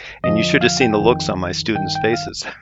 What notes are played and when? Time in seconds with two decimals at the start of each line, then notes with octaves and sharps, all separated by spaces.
0.24 F2 D3 F3 D#5
0.61 F5
0.81 G5
1.00 F2 D#3
1.75 G2 D#3 G5
1.95 G5
2.13 F5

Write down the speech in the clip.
And you should have seen the looks on my students' faces.